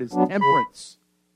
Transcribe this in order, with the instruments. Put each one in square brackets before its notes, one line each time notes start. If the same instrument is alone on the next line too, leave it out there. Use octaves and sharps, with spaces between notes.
[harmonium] F#3 B3 D4
[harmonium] C#3 [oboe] B5